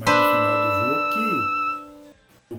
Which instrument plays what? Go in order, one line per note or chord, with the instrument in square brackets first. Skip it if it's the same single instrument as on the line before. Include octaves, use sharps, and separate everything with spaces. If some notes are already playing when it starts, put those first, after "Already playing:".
[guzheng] D4 B4 C5 [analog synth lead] E6